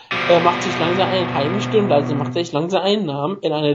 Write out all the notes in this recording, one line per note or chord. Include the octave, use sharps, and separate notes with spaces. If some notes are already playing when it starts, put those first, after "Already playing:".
B2 F3 G3